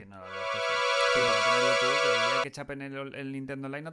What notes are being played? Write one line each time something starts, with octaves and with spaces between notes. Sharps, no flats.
B4 C#5 E5 C#6 D6 F6